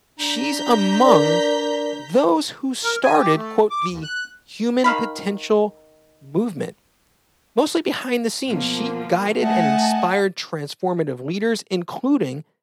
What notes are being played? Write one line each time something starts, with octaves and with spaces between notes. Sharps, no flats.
D4 A#5 G6 B6
A#4 B4 D5
A#4
G#5
G4
A3
D6
D#2
F#6
D#3 F5 B5
B2 F3 A#3
A3 D#5 F#5 G#5 A5